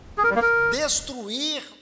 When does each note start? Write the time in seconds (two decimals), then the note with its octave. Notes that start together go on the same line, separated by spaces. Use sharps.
0.18 G#4
0.24 A#4
0.30 G3
0.36 A#3
0.42 A#4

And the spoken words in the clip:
destruir